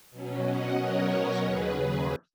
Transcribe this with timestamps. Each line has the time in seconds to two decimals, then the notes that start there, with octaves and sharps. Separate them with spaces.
0.11 B2 F#3 C#4
0.44 D#5 F#5
0.77 A#4 C#5
1.42 D#2 C#3 F#3 G#4 B4
1.75 G#4